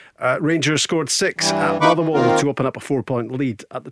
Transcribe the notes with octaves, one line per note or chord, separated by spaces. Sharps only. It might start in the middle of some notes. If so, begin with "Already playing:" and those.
G2 E3
A#3 D#4 B4 B5 C#6 D6
E3
D#3 A#3 C4 F4 A#4